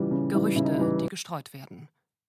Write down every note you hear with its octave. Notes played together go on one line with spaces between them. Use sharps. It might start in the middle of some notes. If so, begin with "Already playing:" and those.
Already playing: C#3 E3 G3 F4
C#3
E3 G3
C#3 E4
D#4
E4
E3 G3